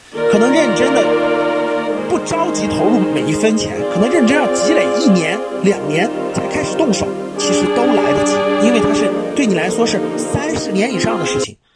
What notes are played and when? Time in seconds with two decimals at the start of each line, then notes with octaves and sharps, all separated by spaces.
0.14 D#3 A#3 F4 A#4 D5
1.93 D#3 G#3 D#4 G#4 C5
3.74 C4 F4 G#4 D5
5.53 D#3 G3 C4 F4
7.33 G3 D4 G#4 D5
9.13 D3 F3 A#3 D#4 G4
10.93 C4 F4 G#4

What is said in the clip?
可能认真的不着急投入每一分钱，可能认真要积累一年两年才开始动手。其实都来得及，因为它是对你来说是三十年以上的事情，